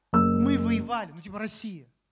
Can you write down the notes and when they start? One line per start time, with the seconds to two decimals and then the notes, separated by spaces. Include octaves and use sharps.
0.13 F#1 E6